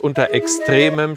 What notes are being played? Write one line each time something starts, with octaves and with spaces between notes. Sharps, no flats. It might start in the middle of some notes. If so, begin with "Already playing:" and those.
E5
G#4
E4
D#5
C#5